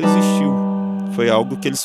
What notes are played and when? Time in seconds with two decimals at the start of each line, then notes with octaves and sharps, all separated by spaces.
0.02 G3 D#4 B4 A5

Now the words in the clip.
existiu. Foi algo que eles